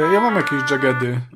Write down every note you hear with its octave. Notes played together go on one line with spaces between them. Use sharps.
E4
C#4
D4
D4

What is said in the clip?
Ja mam jakieś jagedy,